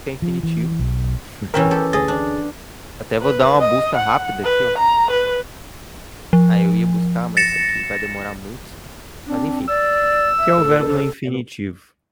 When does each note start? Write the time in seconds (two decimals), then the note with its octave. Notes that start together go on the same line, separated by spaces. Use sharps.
0.22 F3
0.43 E3
0.79 B1
1.54 E3 C#4 A#4 E5 G5
1.71 G4 A4
1.93 D2 G#4 D#5 A6
2.08 D4
3.21 B4
3.60 D#5
3.96 F#5
4.43 B4
4.78 A#5
5.10 B4
6.33 F3
7.37 A6 A#6 C#7 E7
9.27 C4 D4
9.68 D5 E6
10.39 E5
10.59 A4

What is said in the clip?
que é infinitivo. Até vou dar uma busca rápida aqui, ó. Ah, eu ia buscar, mas aqui vai demorar muito. Mas enfim. Que é um verbo no infinitivo.